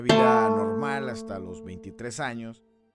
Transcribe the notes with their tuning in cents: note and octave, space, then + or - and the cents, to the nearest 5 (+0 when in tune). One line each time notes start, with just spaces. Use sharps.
A3 +25 A5 +0 C6 +0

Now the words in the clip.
vida normal hasta los 23 años